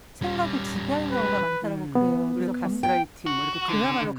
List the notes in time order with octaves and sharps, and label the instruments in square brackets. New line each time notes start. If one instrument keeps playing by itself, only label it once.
[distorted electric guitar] G3 C#4
[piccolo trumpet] B4
[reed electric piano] B3
[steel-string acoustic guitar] G5
[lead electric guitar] F#4
D3